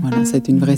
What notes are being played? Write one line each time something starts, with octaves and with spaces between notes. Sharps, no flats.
A#3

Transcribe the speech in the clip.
Voilà, ça a été une vraie mhm.